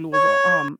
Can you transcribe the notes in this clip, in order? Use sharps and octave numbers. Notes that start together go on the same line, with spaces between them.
C#5